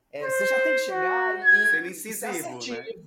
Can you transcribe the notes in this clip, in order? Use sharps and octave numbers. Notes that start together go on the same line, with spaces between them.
C5
F#4
G#6